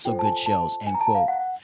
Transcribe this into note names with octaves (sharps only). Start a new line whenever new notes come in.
F4 A4 C5 G5
A5
G#5
A5
G#5
A#5
A5
F5
F#5